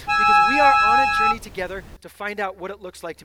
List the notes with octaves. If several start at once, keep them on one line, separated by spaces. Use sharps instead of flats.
G#5 E6